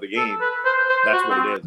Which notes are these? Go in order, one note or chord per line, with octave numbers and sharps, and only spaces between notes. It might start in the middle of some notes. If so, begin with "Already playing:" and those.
A4
B4
C5
C5
F#4
C4